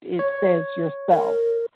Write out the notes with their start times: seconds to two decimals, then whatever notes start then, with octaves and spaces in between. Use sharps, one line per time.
0.19 C#5
1.12 A#4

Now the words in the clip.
It says yourself.